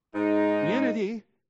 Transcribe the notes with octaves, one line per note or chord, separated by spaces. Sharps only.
G#2 D#4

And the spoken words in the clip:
Unity,